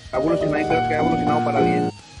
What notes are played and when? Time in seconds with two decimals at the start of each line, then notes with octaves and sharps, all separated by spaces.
0.13 D#2 D#5
0.28 D5
0.41 D#3 G#3 D#5
0.55 F#5
0.70 A#2 F#5
0.99 F3 B3 D4 F#5
1.27 A#2 F#5
1.56 F3 G#3 D4 F#5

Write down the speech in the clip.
evolucionado y creo que ha evolucionado para bien.